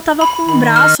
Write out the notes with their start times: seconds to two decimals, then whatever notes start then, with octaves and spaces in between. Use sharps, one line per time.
0.21 B5
0.48 D#3 B5
0.76 F6